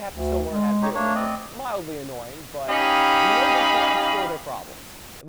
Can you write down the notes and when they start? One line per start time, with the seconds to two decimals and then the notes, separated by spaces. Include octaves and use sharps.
0.11 D2
0.52 G#3
0.82 D#4 G4 C#5
0.95 A3 A#3 D4 C#5
1.15 C4 D5 D#5
2.69 C#4 D#4 G4 D#5 F5 B5